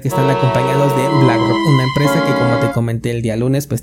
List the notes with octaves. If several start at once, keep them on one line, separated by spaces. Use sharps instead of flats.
F#3 A3 E4 A#4
G#3 E4 B5 C6
D#3 F#3 A3 C#4 F5